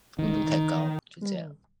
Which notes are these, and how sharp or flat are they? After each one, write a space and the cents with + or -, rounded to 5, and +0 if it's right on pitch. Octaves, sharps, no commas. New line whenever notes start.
D#3 +5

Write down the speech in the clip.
温度太高，就这样。